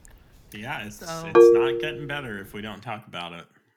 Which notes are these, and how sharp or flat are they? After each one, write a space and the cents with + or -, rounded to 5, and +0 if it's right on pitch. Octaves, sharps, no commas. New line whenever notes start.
F4 +0 A#4 +0